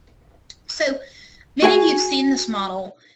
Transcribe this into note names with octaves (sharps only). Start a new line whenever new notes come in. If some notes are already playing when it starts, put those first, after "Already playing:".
F#4 G#4 G#5